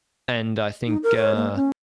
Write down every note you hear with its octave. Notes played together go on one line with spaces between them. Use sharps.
D#4
A#4
C#5
A#3
C#4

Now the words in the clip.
and I think uh,